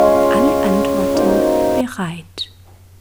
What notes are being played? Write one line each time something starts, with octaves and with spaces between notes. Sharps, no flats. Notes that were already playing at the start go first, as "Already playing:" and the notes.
Already playing: G#3 C#4 F4
A#3 D#4 F#4 C5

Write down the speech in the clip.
alle Antworten bereit